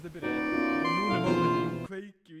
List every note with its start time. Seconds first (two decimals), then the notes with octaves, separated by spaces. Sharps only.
0.23 D#1 D#4 F#4 B4 D5
0.52 F#2 B3 C#4 F4
0.84 C6
1.09 B2 D3 E4 F5
1.26 G#1 E3 B3 F4 C5
1.40 A#1